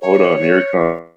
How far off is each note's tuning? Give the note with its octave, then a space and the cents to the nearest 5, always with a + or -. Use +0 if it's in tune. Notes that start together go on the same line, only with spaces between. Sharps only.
C#5 -5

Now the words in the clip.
Hold on, here it comes.